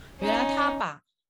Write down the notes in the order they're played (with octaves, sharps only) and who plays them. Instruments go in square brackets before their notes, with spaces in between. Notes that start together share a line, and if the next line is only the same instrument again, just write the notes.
[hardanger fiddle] C#4 D#4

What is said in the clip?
原来他把